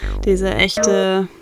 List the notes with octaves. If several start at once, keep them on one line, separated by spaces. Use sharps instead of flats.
G1
A3 A#4 D#5